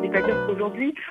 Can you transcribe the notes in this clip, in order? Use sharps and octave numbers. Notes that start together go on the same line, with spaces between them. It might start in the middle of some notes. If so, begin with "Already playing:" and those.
Already playing: F#3 A3 D4 F#4 A#4
F#3 B4
C5
B4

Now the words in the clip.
C'est-à-dire mm. qu'aujourd'hui,